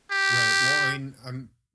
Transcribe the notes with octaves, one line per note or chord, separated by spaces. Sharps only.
G4